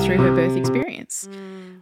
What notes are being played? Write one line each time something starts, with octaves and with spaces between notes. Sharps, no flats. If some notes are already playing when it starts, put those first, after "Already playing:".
Already playing: C2
C3
C3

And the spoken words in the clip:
through her birth experience, mm.